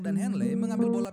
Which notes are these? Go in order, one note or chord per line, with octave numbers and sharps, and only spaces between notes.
G3
A#3
A#3